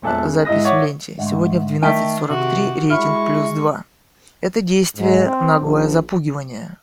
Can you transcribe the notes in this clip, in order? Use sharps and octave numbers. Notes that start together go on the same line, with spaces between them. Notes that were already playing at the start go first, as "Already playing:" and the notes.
E1 A#2 A4 E5 F#6
C#3
G#2 E4 D#5 D#6 A#6
C#5 D5 E5 F#5 C#6
D2 G#2
D#3 A3 E5 G5
C3 F#4 G4
G#3 E4 C#6 F6
G#2
C4
A#1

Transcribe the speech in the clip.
э, запись в ленте. Сегодня в 12.43 рейтинг плюс 2. Это действие наглое запугивание.